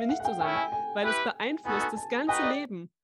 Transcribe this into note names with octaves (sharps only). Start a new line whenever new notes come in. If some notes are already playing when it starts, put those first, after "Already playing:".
Already playing: E5 F5
F#5
F#5
G5
A3 C#4 E4 G5
G#5
G#5
E4 G4 B4
B3 D#4 F#4 A4 G#5
A5
G#5
A5
D#4 F#4 B4 D#5 G5
D5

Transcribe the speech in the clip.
wir nicht zusammen, weil es beeinflusst das ganze Leben.